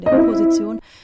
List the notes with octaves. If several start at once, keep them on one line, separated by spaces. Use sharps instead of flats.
D#5
C4
E4